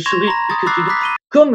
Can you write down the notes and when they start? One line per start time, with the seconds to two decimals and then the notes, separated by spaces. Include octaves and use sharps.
0.06 C6 C#6 G#6 A#6 E7 F7
0.27 A#5 B5 A#6
0.50 D#6 A6
0.66 B5 D6 E6 F#6 A6 C7
0.88 B5 D6 F#6 B6
1.01 B5 D#7 G7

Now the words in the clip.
sourire que tu comme